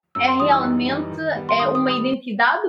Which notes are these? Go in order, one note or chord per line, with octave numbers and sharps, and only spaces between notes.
F#2 E6
C6
E3 G3 D#4 D#6
E6
F#2
E3 G3 D#4
D#3
G3 B3
C6
D#3 D#6
D#6
B3
G3 D#6